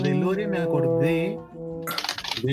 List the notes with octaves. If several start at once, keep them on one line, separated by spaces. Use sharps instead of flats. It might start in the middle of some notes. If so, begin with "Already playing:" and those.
Already playing: F#3
E3
E3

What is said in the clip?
de Lore me acordé. De